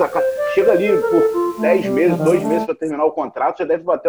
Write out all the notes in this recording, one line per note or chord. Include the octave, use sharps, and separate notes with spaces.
C5
D5
C5
A4
A#4
A4
F4
A3
G3
F3
D#3
G3
A3